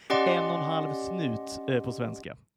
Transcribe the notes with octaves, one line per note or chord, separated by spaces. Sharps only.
C#4 G4 D5 D#5 F#5 C6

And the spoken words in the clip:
en och en halv snut eh, på svenska.